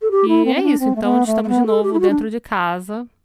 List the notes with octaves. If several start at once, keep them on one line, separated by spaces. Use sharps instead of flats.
A4
G4
E4
C4
C4
D4
C4
A3
B3
A3
A3
B3
A4
G4
E4
F#4
D4